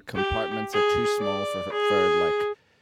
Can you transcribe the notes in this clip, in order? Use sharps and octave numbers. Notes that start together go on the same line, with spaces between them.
G4
G#4
D5
G#4